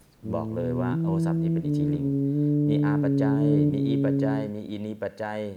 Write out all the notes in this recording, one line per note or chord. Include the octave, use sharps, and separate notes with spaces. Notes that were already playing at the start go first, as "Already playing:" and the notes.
A2
B2
E3
D3
C#3
D3
C#3
D3
C#3